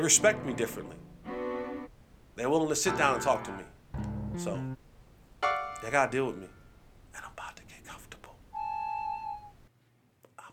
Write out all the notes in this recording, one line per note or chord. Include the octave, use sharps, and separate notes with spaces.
E2 B2 D3 F3
B3 C4 D4 F#4 B4
C2 A#2 G4 A5 E6
C2 G#2
F3
C3
D5 F5 F#5 C#6 D6 E6
G#5 A5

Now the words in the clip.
respect me differently. They're willing to sit down and talk to me. So Y'all gotta deal with me. And I'm about to get comfortable. I'm